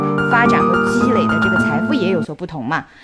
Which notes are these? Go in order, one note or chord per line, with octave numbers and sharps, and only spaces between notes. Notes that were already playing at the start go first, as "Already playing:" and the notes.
Already playing: D3 G3 A#3 D6
F6
F6
A#2 G3 A#3 D6
D#6
F6
F6
A2 A3 D#6
D#6
F6
F6
A#2 A3 F6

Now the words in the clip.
发展和积累的这个财富也有所不同嘛，